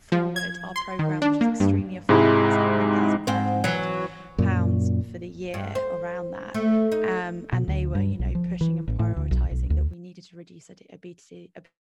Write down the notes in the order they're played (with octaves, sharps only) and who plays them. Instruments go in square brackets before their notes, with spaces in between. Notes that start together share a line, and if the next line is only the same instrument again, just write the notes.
[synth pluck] F3
G#6
C6
D#3
D4
A#3
G2
[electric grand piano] G#2 C3 G#3 D#4 E4
[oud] G#2 C4
E3 F#3
[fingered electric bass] F#2 A#2
[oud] G2
C5
A3
D#4
[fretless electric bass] B2
D2
G2
B1
F3
E3
A1
A2
D2
B1
B1
D2